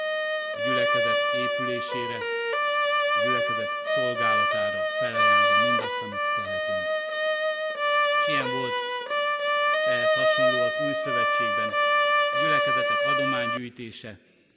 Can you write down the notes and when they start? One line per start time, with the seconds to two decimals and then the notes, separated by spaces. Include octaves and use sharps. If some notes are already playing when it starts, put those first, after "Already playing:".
Already playing: D#5
0.58 D5
1.89 B4
2.21 A#4
2.53 D5
3.86 D#5
4.18 D5
4.51 D#5
5.16 D5
5.82 B4
6.15 D5
6.48 D#5
7.12 D#5
7.78 D5
8.43 B4
9.09 D5
9.42 D5
9.74 D#5
11.06 D5
11.71 D5
12.36 D5